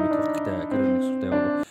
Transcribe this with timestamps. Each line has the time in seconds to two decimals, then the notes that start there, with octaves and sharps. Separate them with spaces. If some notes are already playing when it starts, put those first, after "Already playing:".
Already playing: D#4 E4
0.11 D4
0.71 C4
1.32 D4